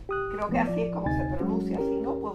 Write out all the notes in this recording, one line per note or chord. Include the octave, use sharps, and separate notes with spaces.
G4 D#6 F#6
F3 A3 B3
F3 D5
D2 C3 D#4 G#5 A6
F#3 G#3 C#4 F#4
C#4 G4 A#4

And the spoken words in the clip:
Creo que así es como se pronuncia. Si no, pues